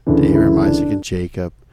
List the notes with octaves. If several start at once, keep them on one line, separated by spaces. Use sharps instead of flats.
D2 C#3 E3 D4
E4
D4